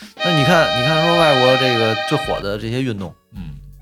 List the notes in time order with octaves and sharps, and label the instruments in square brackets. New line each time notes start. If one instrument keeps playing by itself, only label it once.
[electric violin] D#5 G5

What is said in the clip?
但是你看，你看说外国这个最火的这些运动，嗯